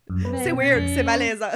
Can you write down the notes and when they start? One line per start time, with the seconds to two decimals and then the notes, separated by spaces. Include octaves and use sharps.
0.10 F#2
0.25 B4
0.45 B2
0.62 A6
0.75 F2
1.06 C#5